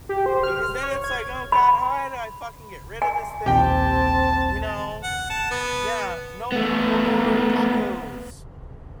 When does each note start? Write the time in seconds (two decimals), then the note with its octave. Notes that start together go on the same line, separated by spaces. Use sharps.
0.09 G4
0.26 C5
0.43 F6
0.56 F6
0.83 C#5
1.04 G#6
1.52 B5
3.02 G#5
3.46 A#1 D#2 C4 G4 G5 A5
5.03 F#5
5.30 A5
5.51 B3
6.52 A3 B3